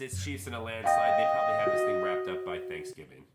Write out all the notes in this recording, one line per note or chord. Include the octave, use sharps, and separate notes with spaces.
F#2
D#5 F5 G5
F#4